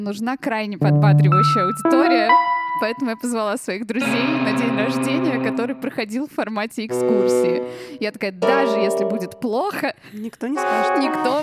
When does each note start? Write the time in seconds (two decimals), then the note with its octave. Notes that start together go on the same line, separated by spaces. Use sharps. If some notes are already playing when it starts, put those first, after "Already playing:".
0.82 D3
1.32 E6
1.85 E4
2.05 F5
2.29 B5
4.02 C3 C#4
6.90 B2
8.42 G3 C#4 A#4 D5 E5
10.56 C4 F#4 G#4 C#5
11.01 D#4 F#4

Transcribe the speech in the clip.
нужна крайне подбадривающая аудитория, Поэтому я позвала своих друзей на день рождения, который проходил в формате экскурсии. Я такая, даже если будет плохо, Никто не скажет. Никто